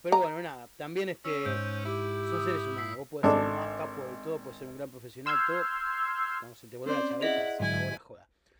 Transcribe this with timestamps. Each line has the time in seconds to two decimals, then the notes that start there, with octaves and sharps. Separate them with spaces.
0.12 A#5
1.25 C#4 E6 D#7
1.46 G#2 C5 G6 D7
1.85 E4 G4
2.32 D#6
2.77 E6 B6 C7
3.23 G#1 D4 A4
5.26 C6 E6 F6 G6 G#6 C7
6.86 C4 C#4 C5 D5
7.21 E4 G#4 D#5 F#5
7.60 G#2 D3 F#3 E4 G#5